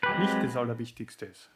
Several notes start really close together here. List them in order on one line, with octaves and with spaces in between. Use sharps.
B4 G4 F#3 G#3 C4